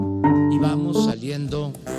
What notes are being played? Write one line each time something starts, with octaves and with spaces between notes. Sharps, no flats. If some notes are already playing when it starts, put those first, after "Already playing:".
Already playing: G2
D3 A#5
D3
A3